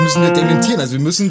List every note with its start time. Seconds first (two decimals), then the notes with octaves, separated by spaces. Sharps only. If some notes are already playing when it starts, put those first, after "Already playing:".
Already playing: C5
0.16 F3
0.42 A#3